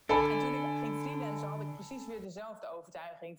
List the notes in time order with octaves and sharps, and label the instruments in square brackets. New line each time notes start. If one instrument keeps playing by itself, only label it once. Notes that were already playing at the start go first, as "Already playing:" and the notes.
[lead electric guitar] D3 D4 [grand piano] A4 G#5 B5